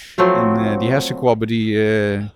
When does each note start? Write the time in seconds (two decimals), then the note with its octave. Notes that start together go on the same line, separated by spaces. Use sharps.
0.18 F3 F#3 A3 C4